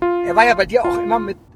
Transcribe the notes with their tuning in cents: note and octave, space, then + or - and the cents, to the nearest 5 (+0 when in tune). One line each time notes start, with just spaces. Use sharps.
F4 +0
F4 +0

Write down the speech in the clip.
er war ja bei dir auch immer mit,